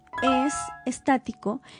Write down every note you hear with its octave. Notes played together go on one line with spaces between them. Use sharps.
F5 G#5 B5 E6 G#6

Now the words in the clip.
es estático,